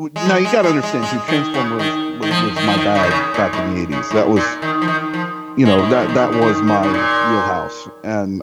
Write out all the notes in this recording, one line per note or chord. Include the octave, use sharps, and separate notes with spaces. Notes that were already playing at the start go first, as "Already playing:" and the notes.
G#3
F3
G#3
G#3
G#3
G#3
D#3
C#3
D#3
D#3
F3
D#3
F3
D#3
C#3
D#3
C#3
A#2
G#2
C#3
G#2
A#2
D#3
F3
D#3
F3
G#3
G#2
A#2
F3
D#3
C#3
C#3
D#3
D#3
C#3
A#2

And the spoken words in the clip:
now you got to understand too. Transformers was, was my bag back in the '80s. That was, you know, that that was my wheelhouse, and